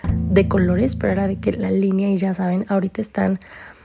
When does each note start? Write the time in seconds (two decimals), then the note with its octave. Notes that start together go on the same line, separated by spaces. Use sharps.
0.04 E2 A2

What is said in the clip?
de colores pero era de que la línea y ya saben ahorita están